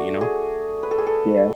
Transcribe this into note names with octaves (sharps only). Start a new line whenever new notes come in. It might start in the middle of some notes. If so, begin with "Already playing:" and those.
Already playing: A3 D4 F#4
G#4
B4
A4
G#4
A4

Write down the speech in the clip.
You know. Yeah.